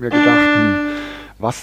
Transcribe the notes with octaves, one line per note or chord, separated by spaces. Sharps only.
D4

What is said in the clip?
mir gedacht, hm, was